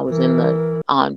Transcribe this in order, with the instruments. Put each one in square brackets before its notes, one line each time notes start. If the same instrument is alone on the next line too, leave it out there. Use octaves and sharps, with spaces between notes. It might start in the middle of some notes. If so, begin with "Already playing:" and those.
[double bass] E3 [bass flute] A#4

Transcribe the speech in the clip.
was in the um,